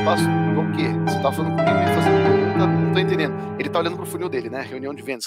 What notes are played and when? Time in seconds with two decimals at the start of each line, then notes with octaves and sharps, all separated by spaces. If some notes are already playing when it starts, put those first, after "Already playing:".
Already playing: G#2 G5
0.17 E3
0.48 G#2
0.77 E3
1.07 G2 G5
1.37 E3
1.58 E5
1.67 G2 F5
1.87 G#4
1.96 E3
2.06 G4
2.25 G#2 G4
2.55 E3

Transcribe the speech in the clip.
passo, do quê? Você tá falando comigo, me fazendo pergunta, não tô entendendo. Ele tá olhando pro funil dele, né? Reunião de vendas,